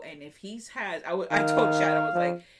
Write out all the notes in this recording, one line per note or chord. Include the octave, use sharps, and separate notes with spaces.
D#3 F5
F3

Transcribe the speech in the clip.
And if he's has, I wa- I told Chad, I was like,